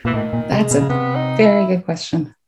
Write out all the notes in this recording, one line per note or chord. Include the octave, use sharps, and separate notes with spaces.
A#2 E3
A2 D#3
A#2
C3 G#3
B2
C#3
C3 B3
D#4
E4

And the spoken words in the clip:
That's a very good question.